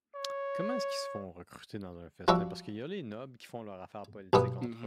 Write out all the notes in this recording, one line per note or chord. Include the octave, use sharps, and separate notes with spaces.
C#5
F3 G3 D4 F#4 E5
B1 G2 B3 D#6